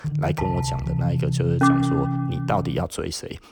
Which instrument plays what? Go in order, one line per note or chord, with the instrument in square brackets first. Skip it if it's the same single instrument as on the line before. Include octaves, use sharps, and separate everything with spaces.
[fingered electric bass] D3 D#3
[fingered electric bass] C#2 C3 [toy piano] A5
[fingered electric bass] C3 E3
[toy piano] C#4 D6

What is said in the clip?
来跟我讲的那一个，就是讲说你到底要追谁